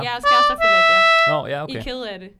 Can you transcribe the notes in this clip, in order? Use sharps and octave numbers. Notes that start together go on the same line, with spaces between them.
D5
E5